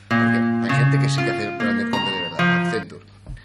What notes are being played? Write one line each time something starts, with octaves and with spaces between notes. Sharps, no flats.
A#2
C#3
F4
A#3
A#5
F3